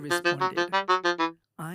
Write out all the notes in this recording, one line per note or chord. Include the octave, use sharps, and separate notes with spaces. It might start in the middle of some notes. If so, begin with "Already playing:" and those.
F3
F3
F#3
F3
G3
F#3
F3
E3